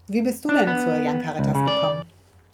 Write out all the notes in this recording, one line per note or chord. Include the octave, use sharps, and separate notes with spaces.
D4
B3
C#2
C#3
D5